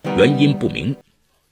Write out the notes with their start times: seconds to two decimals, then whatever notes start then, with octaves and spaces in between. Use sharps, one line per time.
0.04 D#3 G3 B3 D#4